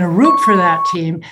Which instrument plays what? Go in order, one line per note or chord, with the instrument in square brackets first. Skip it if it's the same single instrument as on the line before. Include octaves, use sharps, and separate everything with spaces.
[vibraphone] C#6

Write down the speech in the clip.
to root for that team,